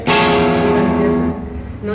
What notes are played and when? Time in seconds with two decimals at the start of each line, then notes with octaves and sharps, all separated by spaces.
0.07 E2 F3 G#4 C#5 A5